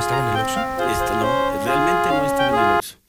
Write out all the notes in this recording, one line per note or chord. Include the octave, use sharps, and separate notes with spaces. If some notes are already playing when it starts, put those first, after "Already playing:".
Already playing: F4 G#4
A#5
C4 G5
F5
F4 G#4 C5
C5
C#4 C5
F4 G#4
C#4 F5
G5
F4 G#4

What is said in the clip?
¿Estaba en el Oxxo? Esta no, realmente no estaba en el Oxxo.